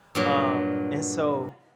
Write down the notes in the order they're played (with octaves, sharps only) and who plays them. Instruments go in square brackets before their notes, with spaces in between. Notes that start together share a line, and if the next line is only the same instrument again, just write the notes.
[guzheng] G2 A#2 F#3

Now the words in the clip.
Um, and so